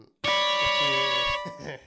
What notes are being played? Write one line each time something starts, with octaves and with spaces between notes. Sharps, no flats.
C#5 D5 B5